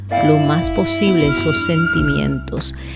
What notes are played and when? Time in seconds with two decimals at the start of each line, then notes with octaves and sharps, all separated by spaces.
0.11 E4 D5 F5 G5
1.28 F6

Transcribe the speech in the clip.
lo más posible esos sentimientos.